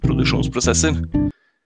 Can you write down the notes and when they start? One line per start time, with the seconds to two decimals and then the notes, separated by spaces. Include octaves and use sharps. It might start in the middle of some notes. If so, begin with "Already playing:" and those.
0.03 A#1 C3 D#3
0.64 E2
1.14 G1 C2 D4